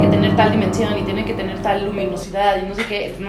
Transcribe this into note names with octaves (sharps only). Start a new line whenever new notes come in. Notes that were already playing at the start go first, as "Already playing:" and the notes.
Already playing: A1 G2 D#3 D#5
D5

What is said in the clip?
que tener tal dimensión y tiene que tener tal luminosidad y no sé qué, no